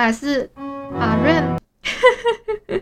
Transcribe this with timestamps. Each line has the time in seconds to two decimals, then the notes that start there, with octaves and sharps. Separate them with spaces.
0.57 C#4
0.91 F#2 B2 E3 F#4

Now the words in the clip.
还是 啊 Ram？